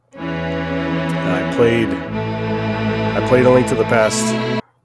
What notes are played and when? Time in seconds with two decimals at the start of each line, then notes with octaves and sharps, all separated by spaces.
0.16 E2 E3 C#4
2.09 A1 A2 E3 A3
4.02 B2 A3 E4